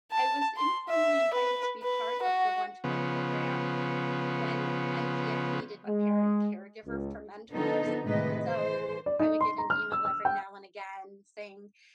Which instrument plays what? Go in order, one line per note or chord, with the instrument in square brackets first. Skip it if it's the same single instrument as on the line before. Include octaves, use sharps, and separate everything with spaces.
[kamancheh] A5
C6
E5
B4
B4
F#4
[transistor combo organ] C#3 F3 B3
[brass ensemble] G#3
C#2
[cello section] D3 F3 B3 D#4 A4
A2 C3 D#3 G#3 B4 D#5
E3 C5
[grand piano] D5
D#4
C6
A#5
F6
E6
E6
G5